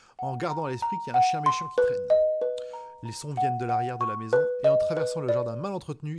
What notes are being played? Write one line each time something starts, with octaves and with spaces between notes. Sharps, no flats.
F#5
A#5
A#5
F#5
C6
B4
D#5
B4
A#5
A#5
F#5
F#5
C#6
B4
D#5
B4
D5